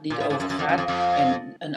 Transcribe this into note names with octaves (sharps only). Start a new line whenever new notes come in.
A#2
A2
G#2
F#2
F#2
F2
F#2
F2
F2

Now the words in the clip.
niet over gaat. En een